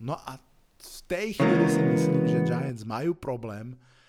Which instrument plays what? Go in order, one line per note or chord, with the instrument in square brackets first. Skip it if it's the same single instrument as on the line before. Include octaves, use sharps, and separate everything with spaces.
[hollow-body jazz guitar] C#3 E3 F#3 G#3 A#3 B3